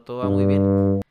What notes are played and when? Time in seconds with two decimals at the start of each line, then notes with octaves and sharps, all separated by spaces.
0.23 G2